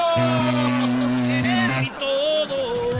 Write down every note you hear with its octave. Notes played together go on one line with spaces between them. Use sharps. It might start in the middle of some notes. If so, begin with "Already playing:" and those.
B2
B2
B2
A#2
C3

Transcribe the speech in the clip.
Eres mi todo.